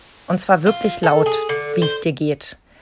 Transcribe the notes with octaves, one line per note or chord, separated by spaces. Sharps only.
F4
A4
G#4
D3
C5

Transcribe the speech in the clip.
und zwar wirklich laut, wie es dir geht,